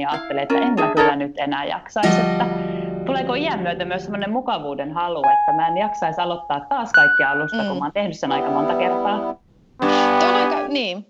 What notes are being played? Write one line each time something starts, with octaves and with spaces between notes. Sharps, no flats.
E4 F5
C#4 F4 A#4
D4 G#4 E5
D#4 A4 A#4 C#5
D2 F3 G3 F#4 D#5
G#5
F#6
G3 B3 E4
G2 B3 G4 G#5